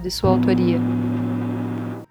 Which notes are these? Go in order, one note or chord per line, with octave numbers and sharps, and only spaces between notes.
A2 F3 A3 B3